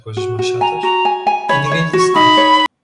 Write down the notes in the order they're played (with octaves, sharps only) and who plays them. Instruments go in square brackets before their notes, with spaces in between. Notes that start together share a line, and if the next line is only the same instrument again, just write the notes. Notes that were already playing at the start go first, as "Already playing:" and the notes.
[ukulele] F#4
F#4
[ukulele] G#5 [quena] A#5
[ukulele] F#4 [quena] A#5
[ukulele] G#5
G#5
[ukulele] C#5 [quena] B5
[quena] C#6
[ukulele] C#5
F#4
[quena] C#6
[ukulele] D#4 [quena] B5
[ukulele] C#5